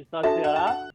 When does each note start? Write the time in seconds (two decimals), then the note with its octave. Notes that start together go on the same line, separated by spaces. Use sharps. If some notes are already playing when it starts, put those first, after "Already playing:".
0.23 D4 F#4 A4 E5 A5
0.44 F#5
0.56 A5
0.67 F#5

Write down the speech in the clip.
exagerado,